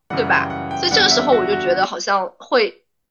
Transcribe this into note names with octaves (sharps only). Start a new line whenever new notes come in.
F#2 C#3 E3 G3 F#5
G5
F#5
G5
E2 D3 G3 F#5
E5
F#4
F#4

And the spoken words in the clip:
对吧？所以这个时候我就觉得好像会，